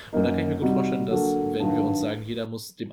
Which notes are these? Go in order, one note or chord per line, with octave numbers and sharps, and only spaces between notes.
F#2 F#3 A#3 D#4
C3 G3 C4 D#4 F#4
D3 F#3 A#3 F#4 A4
G2 D#3 F#3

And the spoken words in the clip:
Und da kann ich mir gut vorstellen, dass, wenn wir uns sagen, jeder muss dem